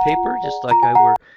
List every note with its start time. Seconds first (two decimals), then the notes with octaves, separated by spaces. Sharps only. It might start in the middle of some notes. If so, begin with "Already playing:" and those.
Already playing: F#5 A#5
0.16 F4
0.43 G#4 D5
0.71 F4 A#5
0.83 G#5
0.95 G#4 F#5 A#5